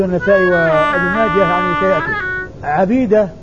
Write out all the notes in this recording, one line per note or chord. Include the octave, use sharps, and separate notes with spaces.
B4
C#5
F#4
D4
C#4
D4
E4
A4
G#4
F#4